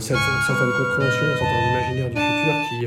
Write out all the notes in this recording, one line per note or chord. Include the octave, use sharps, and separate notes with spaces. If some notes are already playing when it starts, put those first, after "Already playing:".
C#2 G#2 G#5 C#6 F6
G3 B3 B4 C#6
G2 A#2 D#5
E2 G2 C#3 A5
D4 A5 D#7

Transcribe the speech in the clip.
certaine compréhension, un certain imaginaire du futur qui